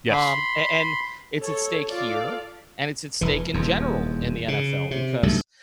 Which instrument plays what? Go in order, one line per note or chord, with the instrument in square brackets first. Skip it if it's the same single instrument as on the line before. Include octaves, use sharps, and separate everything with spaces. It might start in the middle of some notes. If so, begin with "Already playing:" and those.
[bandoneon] B5 C6
[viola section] A4 C#5
F4 A4 D5 F5
[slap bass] E1 E3
D#1 E2
C#3
C3
B1 G2 C3 A3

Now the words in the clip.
Yes, um, and it's at stake here and it's at stake in general in the NFL because,